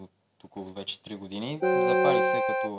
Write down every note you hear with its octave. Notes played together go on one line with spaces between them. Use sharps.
F#3 C5 G5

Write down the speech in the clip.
от около вече 3 години. Запарих се като